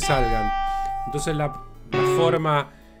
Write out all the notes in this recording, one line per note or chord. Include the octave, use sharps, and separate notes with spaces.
G4
C#3 F#4 C#5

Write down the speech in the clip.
salgan. Entonces la, forma